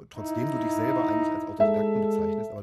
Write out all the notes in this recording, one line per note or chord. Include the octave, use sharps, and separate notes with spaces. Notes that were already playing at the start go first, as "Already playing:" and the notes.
D#4 E4
G#3 A4 E5